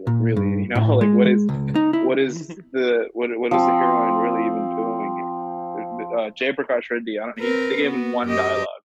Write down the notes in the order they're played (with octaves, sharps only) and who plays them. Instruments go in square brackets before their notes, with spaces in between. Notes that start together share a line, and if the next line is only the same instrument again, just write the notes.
[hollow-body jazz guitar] A#2
G2
A2
G#3
C#2
D#4
E4
[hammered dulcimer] F3 C4
[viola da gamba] C4 A#4 B4
B3 F#4
F#2 G4 D#5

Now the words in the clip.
Like really, you know, like what is what is the what what is the heroine really even doing here? Uh, Jay Prakash Reddy, I don't. He they gave him one dialogue,